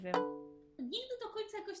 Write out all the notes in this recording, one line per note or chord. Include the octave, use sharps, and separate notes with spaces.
D3 B4